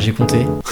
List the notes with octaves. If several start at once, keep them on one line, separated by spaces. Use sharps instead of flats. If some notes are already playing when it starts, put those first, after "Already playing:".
F2 D3 A3 D4 G#4 B4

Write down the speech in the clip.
J'ai compté.